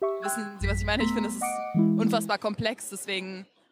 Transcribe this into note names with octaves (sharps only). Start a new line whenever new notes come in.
G4 E5 C#6
G5 C6 E6 F#6 G#6
A1 F#2 B6
A3 B3 A#5 C6 E6 B6
D#5 F#5 D6 C#7 D7
E3 G#3 E4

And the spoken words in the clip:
wissen Sie, was ich meine? Ich finde, es ist unfassbar komplex, deswegen